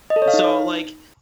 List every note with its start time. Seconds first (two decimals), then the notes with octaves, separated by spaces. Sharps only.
0.10 D#5
0.16 A4
0.22 C#5
0.28 F5
0.34 D#4